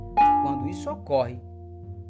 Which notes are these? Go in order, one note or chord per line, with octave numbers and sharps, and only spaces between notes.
D4 G#5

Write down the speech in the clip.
Quando isso ocorre,